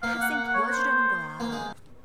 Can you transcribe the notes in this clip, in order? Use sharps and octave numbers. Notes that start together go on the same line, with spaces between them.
A#3 F5
F#5
F#5
C#5
C5
A#3
G#3